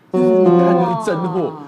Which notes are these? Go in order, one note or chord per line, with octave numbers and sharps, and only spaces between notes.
F#3
F3